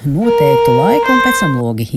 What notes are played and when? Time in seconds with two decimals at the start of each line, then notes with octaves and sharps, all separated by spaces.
0.24 A#4
1.04 C5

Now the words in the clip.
noteiktu laiku, un pēc tam logi